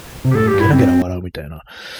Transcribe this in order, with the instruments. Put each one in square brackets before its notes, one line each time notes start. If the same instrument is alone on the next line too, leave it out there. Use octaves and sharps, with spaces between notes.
[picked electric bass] C3
[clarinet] G4
[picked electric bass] A2 [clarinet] A4
[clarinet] G4
[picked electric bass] G2
[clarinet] E4
[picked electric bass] G2 [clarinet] C4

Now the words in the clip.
もうゲラゲラ笑うみたいな、